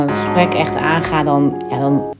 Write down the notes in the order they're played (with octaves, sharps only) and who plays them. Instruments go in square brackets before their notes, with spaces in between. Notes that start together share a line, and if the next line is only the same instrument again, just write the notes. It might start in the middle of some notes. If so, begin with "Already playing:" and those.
[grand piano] G#2 [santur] F#3
[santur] D4
F#3
F#3
F4
F#3
F#3
F#3
G#4
G#4
D#4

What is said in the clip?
het gesprek echt aanga, dan, ja, dan,